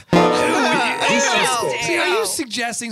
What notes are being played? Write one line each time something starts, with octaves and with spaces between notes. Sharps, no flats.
F3 B3 D#4 F4 A4 D5 A#5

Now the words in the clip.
Um, See, are you suggesting